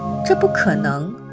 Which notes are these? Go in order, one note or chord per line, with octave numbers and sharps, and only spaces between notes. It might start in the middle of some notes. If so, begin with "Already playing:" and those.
Already playing: F#2 D#3 G#3 F5
D#5
D#5
G#2 F3 G#3